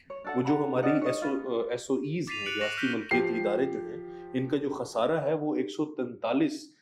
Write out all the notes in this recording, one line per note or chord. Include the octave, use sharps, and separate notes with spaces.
C#5
D4 A4 F#5
G4 F#5 A#5 B5
C#4 D5 D#5 F#5
C#5 D#5
F4 B4
D6 A6 B6 C7 D#7 F7
F#6 C#7 D7 F7 F#7
C#6 A#6 C7 E7 F#7
F6 G6 A#6 B6 D7 G7
F3 G4 C7